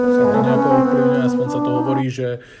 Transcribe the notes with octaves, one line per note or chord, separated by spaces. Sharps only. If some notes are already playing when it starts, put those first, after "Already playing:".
Already playing: B3
G#3
A3
B3
C#4
C4
B3
B3
B3
D4
D#4
C#4